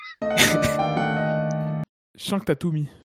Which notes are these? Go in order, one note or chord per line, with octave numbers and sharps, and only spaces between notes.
A3 D#5
F#5
D3 D#5
D5
D3
D#2 G5
A3 F#5
D#5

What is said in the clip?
Je sens que t'as tout mis.